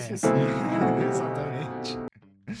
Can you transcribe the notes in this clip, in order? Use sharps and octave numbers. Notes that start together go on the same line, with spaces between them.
B1 B2 A3 C4 E4
D#4
E4
B1 B2 A3 C4 F#4
G4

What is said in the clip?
sinceros. Exatamente.